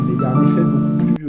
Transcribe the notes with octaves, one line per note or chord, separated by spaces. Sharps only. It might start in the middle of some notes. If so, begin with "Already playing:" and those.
Already playing: D3 F3 A3 D4 D6
E6
D3 F3 A3 D4 D6
F3 A#3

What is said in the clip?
mais il y a un effet beaucoup plus,